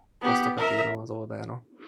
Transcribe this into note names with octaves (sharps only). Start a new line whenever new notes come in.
B3 G4
A#4 E5